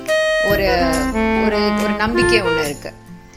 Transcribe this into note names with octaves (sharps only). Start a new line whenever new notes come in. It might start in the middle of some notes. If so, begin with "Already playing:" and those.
D#5
B4
C4
A3
G#3
F4
A#4